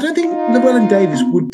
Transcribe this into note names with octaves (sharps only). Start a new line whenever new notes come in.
D#4 F4
B3 C4